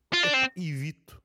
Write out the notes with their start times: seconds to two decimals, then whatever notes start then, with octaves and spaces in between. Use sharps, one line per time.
0.13 F4
0.23 D4
0.33 C4